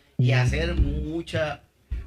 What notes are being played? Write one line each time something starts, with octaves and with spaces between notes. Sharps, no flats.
B2
C2